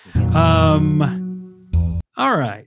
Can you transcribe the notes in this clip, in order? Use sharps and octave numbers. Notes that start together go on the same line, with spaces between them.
F2 A#2 D#3 F#3
F#3
E2